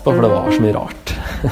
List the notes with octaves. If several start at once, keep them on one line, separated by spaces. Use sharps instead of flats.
F3
C4
D#4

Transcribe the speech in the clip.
på, for det var så mye rart.